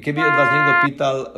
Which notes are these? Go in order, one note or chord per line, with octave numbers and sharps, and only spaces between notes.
F4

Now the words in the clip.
keby od vás niekto pýtal